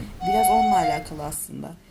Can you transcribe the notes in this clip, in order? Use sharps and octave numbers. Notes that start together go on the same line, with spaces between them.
F#5
F5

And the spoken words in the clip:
Biraz onunla alakalı aslında.